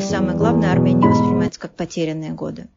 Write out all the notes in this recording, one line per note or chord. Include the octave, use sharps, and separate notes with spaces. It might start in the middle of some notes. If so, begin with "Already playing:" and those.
Already playing: G3
E2
E2
B2
G#2 B5